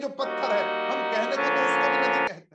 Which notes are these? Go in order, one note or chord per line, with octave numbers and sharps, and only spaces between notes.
G3 A#3 D#4 F#4
D3 F3 A#3 C#4